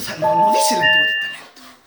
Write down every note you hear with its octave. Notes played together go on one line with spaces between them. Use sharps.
D#5 A5
A6 A#6 F7